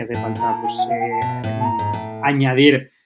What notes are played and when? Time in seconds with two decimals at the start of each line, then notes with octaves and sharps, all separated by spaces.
0.14 A2
0.35 A#2 A#5
0.49 A5
0.64 G#5
0.78 F#5
0.89 F5
1.00 G5
1.11 A5
1.22 B2
1.44 A2
1.60 A5
1.65 A#5
1.79 G#2
1.93 A2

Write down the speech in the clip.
hace falta, pues, eh, añadir